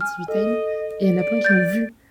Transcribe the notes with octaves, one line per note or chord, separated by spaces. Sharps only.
G#5 F6
A4 D#5
D5
G6 A6